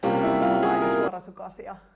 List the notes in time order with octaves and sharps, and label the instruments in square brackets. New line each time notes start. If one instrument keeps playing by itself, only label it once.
[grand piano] C3 G3 A#3 C#4 F4
E4
F4
G#4
A#4